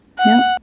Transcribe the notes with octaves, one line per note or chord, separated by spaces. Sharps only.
F#5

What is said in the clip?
Ja,